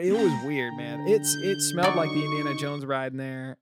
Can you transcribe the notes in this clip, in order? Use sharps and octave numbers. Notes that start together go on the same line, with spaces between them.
G5 A#5
D3
G6
F#3 D#4 D5 C#6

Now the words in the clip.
It was weird, man. It's it smelled like the Indiana Jones ride in there.